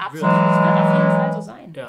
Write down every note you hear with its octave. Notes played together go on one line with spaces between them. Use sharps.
E3 F#3 G#3